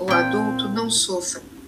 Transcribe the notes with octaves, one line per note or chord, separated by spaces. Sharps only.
A#2 C4 G5